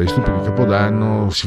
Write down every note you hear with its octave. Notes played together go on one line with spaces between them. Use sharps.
D3 B4
G2
G2
G3